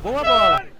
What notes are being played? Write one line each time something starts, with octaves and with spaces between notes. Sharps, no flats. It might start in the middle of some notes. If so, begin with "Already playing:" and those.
E5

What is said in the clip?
Boa bola.